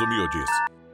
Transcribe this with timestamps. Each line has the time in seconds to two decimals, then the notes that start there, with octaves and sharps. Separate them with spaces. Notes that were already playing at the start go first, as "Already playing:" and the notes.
Already playing: A5 D6 G6 A6
0.48 A#5 F#6 A6